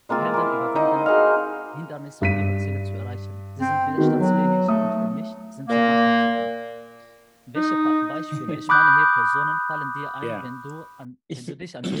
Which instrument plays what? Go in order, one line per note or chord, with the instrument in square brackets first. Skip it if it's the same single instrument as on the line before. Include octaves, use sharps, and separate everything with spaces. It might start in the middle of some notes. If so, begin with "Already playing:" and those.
[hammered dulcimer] G#3 A#3 C4 F4
A#3 E4
D#4 C5 D#5 F#5
F#4 G#4 D#5 F5
[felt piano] G2 B6 D#7
[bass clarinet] C4
[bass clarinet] D#3 [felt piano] B3 D#4 F#4
[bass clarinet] F#3 [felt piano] B3
[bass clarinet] A3 [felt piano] D#6
[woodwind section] A#2 A#3
[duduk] D#4
[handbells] B5 D6 D#6 F#6 G6